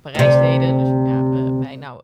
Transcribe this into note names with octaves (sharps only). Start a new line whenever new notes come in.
D2 C3